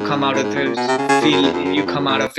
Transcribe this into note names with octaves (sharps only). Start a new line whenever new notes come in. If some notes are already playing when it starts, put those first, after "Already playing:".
Already playing: G#2
A2
G#2
F2
A#2
B2
C3
C#3
C#3
A#2
F#2
E2
F2
F#2
G2
F2
F#2
A2